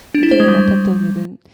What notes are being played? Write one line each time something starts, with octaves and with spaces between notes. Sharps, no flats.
D4
E4
C5
G#3
G3